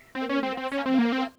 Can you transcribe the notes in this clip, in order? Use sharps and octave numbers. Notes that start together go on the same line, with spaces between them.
C4
C#4
C4
C4
C#4
C4
A#3
C4